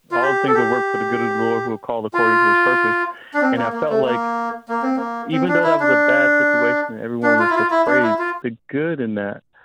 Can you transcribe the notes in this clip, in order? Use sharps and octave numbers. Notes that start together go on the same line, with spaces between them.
F4
G4
A4
G4
F4
D4
C4
A#3
A#3
A3
A#3
A#3
C4
A#3
C4
D4
E4
D4
D4
F4
E4
F4
E4
D4
E4
F4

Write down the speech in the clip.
All things that work for the good of the Lord who are called according to His purpose. And I felt like, even though that was a bad situation and everyone was afraid, the good in that